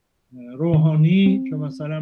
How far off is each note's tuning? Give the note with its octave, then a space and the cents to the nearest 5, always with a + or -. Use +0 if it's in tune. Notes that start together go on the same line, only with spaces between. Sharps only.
D#3 +5
C4 +10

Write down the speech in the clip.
روحانی که مثلا